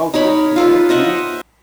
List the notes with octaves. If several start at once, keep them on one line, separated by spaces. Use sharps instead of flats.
D#4 A#4 C#5 B5
F4 A4 B4
C5 D#5 E5 F#5